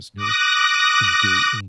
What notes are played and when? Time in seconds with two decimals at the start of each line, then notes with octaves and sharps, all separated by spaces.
0.16 D6 D#6 F#6 A#6